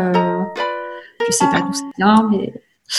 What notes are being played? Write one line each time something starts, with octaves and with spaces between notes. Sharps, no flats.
A4 D#5 A#5
F4 B4 D5 B5
A#4
C#4 A5